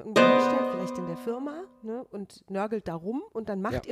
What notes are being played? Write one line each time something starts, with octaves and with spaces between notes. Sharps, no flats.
B3 C5 D5 D#5